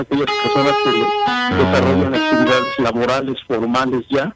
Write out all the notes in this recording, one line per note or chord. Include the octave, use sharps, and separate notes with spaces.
G#4
B3
F#2
D#4
C#5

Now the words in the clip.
aquellas personas que le desarrollan actividades laborales formales ya